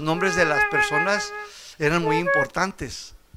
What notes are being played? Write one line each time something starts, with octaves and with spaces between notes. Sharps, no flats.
G#4
A4
C#5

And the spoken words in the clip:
nombres de las personas eran muy importantes,